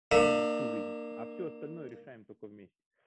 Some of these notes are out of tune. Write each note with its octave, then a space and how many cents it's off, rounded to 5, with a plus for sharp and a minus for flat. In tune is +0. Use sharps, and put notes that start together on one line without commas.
A#3 +0 D4 +35 E5 +0